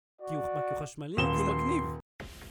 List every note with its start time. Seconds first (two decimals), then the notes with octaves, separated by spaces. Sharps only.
0.22 F#4 D5
1.17 D#1 C6 E7 G7